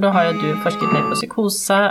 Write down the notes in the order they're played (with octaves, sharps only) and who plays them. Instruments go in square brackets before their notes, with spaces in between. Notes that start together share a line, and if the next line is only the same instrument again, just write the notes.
[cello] G#3 [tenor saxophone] G#4
[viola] F#3 A3 [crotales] D6